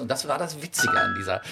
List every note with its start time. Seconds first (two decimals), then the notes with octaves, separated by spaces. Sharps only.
0.79 F#6
0.88 E6
0.96 G#6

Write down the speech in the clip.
Und das war das Witzige an dieser